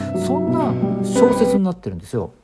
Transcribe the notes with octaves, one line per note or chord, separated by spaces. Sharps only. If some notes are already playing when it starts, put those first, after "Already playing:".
Already playing: G2 C3 E5
F#3
B2
G3
C4 B4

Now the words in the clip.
そんな小説になってるんですよ。